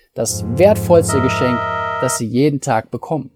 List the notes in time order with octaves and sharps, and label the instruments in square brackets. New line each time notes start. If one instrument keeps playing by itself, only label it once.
[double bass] F2 G#2
[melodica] A#4 D#5 E5